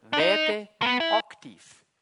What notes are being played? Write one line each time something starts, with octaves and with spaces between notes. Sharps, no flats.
D4
D#4
A#3
B3
E4